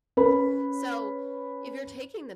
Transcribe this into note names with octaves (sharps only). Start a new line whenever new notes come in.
C#4 B4 B5